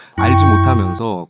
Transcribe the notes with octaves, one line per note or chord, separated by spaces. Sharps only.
F#2 E4 G5 C#6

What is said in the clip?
알지 못하면서